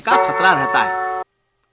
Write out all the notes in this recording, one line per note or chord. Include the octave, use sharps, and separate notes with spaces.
F#3 A4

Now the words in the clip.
का खतरा रहता है।